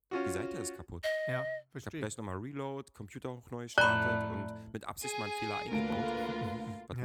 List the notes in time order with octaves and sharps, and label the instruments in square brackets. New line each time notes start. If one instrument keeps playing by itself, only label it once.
[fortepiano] C#4 F4 F#4
[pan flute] D#5
[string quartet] F2 A2 A3 [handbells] D5 A#5 B5 [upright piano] F#6
[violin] G#4 G#5
[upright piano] D2 D7 [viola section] D3 A#3 B4 [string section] F4 [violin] A#4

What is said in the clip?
die Seite ist kaputt. Ja, verstehe. Ich habe gleich nochmal Reload, Computer auch neu gestartet und mit Absicht mal einen Fehler eingebaut, was ja.